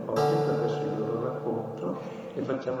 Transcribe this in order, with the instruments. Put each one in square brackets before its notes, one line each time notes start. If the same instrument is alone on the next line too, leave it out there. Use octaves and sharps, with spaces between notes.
[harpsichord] D3 B3 C#4 D4